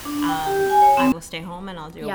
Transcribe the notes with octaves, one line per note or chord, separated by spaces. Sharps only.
D4
G5
G4
G#5
C#5
C4